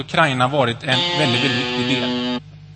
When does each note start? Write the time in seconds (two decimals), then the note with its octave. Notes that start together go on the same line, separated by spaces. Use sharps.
0.92 F3
1.33 B2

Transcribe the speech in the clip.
Ukraina varit en väldigt, väldigt viktig del.